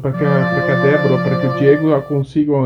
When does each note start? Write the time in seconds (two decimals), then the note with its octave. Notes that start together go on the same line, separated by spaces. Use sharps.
0.14 F3 D5